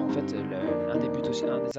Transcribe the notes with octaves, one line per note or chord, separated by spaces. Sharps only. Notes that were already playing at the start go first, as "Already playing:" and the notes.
Already playing: D3 C4 D#4
G2
D3
D#4
F2 A#3 D4
D#3 A#3 D4
G3 A#3
A#3 D4
G3